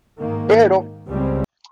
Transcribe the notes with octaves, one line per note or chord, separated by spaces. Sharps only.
G#2 D#3 A#3
C#2 C#3 G3 C4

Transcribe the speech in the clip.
pero